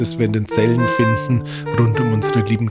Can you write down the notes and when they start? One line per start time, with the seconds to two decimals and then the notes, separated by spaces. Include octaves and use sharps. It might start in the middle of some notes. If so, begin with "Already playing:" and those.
Already playing: E3
0.50 E3 A#4
0.80 C5
1.09 D3
1.66 A#4
1.95 A4
2.23 G4